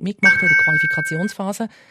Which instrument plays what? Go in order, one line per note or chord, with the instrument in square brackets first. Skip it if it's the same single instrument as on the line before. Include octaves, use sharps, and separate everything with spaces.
[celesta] G6 C#7